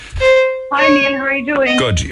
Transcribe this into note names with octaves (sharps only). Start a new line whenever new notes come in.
C5
C#5
D#5